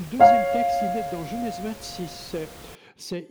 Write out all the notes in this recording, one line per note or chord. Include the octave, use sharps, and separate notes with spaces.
C#5 F5